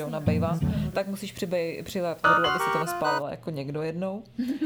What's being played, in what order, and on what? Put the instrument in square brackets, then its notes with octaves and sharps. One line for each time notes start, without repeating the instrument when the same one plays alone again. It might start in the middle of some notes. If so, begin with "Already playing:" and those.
[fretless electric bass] F#2 A#2 F3 A#3
E3 G#3
C2 F2 D3 F#3
D#1 D#3 G#3
[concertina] D#4 D5 [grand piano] D#6 F6 F#6
[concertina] F#4 C6 F6 [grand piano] F#7
[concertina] G4 A#4 C#6
F4
D#4 B4 F#6